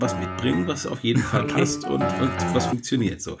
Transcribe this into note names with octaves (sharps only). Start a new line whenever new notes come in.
F#2
A#6
D6
D3
F#4
F#2
F2
A1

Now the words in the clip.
was mitbringen, was auf jeden Fall okay. passt und was funktioniert so.